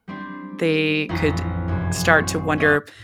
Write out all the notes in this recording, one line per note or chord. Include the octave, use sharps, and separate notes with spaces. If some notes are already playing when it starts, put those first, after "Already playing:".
G3 C4 D4
A1 F2 A3 E4 F4 A#5
F1 F#2
C4 F#4
C#4 D#5 F5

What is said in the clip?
they could start to wonder